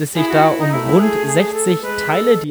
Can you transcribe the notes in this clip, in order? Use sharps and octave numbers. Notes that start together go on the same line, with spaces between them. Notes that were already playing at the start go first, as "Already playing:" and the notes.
E4 G#4
F#4
D#4
A3 E4
G#4
G#4
A4
G#3 B4
A4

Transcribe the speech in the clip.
es sich da um rund 60 Teile, die